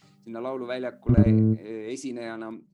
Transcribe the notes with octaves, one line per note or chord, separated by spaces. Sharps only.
B2
G#2
A2